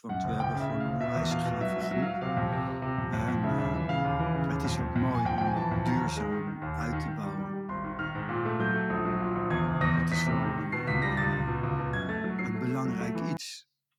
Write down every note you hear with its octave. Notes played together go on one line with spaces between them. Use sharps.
F#2 F#5
F#1
F#1 G5
C#3 E5
C#3
F5
F#1
B2 E5
E2
B2 F5
B2
F#3 E5
F#3
E5
F#3
F#3 F5
C3 F5
F2
C3
C3
C3
F2
F2
F2
C#3 E5
D#2 E5
E3 E5
C#3 F5
D#2
E3
C#3
D#2
F2
F2
F2
F2 G#5
F2 G5
F2 G5
G#5
E3 A5
F2
D#3 A#5
D#2
G#3
D#3
D#3
D#2
D#2
D#3
D#3
G3
G3
G3
G#1 C6
D#3
D#3 F6
G#2
A#2
A3
F#3 G6
A3
A#1
F#3
A#2
A#1
E2 G#6
F#1
E2 A#6
E2
E2 B6
C3
D#3
D#3
B2 C7
C#2 B6
G3 A#6
C#2 A6
C#2
B2
C#2
B2
F#2 G#6
A3 A6
F#3
F#3 C7
A3
A3
F#3
A3
E3